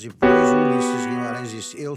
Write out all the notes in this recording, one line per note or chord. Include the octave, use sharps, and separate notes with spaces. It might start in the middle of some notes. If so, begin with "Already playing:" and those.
B3 F#4 G4 C#5